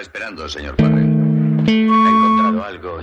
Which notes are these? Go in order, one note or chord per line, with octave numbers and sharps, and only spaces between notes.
D#3 A3
A3
C#6